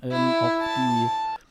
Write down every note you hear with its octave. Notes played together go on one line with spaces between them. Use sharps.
E4
A5